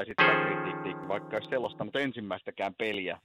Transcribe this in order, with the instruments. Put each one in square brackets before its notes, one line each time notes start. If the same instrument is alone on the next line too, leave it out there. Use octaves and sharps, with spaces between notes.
[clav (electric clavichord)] D#3 F3 C#4 G#4 A4 C5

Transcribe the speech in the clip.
esittää kritiikkiä, vaikka ei selostanut ensimmäistäkään peliä.